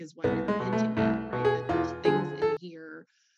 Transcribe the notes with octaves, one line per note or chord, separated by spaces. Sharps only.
C2 B3
G#3
B2
A3
C2 A3
B2
G#4
E2 F4
D3 F3 G#4
A4